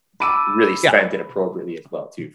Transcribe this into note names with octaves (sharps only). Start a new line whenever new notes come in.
A5 B5 D6 E6 D#7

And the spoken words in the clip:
really Yeah. spent it appropriately as well, too.